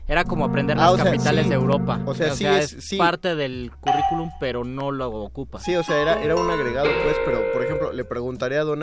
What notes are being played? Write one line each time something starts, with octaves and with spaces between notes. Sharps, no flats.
C3 F#3 A3 A#3
F#5 G5
G#5
D4 C6 C#6
A3 G#4
B4 B5 C6
F#6
G#4 A#4 C5